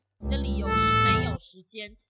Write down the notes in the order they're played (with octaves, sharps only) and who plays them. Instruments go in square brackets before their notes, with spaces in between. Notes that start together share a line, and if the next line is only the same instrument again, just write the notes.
[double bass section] C#2 G3
[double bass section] A1 A2 [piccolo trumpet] A4
[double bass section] E2 C3 G3